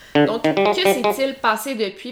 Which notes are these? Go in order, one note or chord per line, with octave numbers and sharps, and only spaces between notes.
D3
D#3
G3
G#3
G3
G#3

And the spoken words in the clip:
Donc, que s'est-il passé depuis?